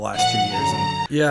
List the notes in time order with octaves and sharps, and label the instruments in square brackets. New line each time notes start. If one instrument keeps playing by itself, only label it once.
[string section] A#2 F3 F#5
F#2 D3 F#3 A#5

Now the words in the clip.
last 2 years and Yeah.